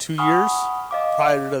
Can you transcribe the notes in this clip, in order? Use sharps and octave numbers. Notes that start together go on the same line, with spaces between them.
F#5 G#5 B5 C#6 D#6 F6
D#5 F5 D6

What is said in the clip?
two years. Prior to